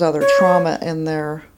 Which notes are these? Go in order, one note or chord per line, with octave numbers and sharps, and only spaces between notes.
C#5